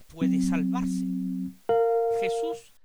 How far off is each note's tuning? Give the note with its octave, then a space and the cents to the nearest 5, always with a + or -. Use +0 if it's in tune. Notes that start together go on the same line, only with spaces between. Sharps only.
F#3 +0 C4 +0
A#4 -25 F5 +0